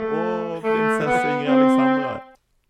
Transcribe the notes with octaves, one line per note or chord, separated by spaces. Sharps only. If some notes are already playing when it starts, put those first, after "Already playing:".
Already playing: A3
A3
B3
C4